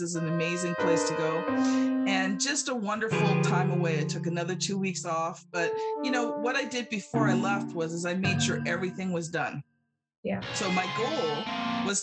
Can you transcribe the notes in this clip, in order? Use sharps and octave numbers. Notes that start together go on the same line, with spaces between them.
C5 D#5
D4 A#4 B4
C4
D3 F3 G4 G#4 B4
A4
D4
C#3 A#3 D4 D#4 F#4
G#2 D3 A#3 B5 G6 E7
B1 C#4
G#4
C#3 C6
A3
A#3 C4